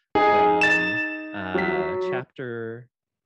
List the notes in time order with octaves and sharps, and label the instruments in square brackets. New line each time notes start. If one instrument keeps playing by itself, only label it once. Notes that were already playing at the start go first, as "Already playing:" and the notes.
[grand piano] D#4 [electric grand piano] G#4
[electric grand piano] A6 E7
[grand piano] F#3 B6